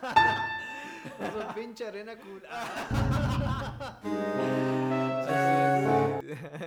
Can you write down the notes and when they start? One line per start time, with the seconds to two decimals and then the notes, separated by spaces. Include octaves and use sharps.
0.16 A5 A6
2.91 F1 A#1 G#2 C#3
4.04 G2 G#3 D#4
4.36 C3
4.91 C#5 E5
5.28 C#3 C#5 F#5
5.83 G#2 G#3 A3